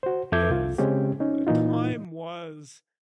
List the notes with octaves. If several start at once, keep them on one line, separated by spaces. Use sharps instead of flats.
F#4 C5
F2 A4 E5 D6 G6 G#6
C2 F4
C#3 G#3 C4 C#4 G4
C#4 D#4
A#2 E3 A#3 D#4 F4